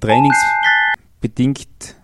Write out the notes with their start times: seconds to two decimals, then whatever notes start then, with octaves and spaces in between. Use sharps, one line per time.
0.10 G#5 A5
0.30 F#6 G6 C7
0.63 F#6 A6 B6 G7